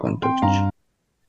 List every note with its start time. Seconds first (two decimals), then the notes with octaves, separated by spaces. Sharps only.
0.22 C4 G5 C6
0.42 G2 F5 A#5